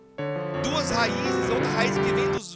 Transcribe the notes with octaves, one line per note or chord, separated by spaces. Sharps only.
D3 C#5
F3
F2 C#5
F2
A#2 B4
G3
C4 F#4
C2
D3 F4
G3
F2 G4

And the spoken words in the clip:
duas raízes, outra raiz que vem dos,